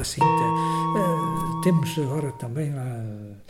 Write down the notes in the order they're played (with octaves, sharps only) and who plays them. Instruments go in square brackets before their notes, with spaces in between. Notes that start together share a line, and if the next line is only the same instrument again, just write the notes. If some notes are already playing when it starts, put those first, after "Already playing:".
[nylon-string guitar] E3 A#4 [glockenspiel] A#5 [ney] C#6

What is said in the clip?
a Cinta, uh, temos agora também lá,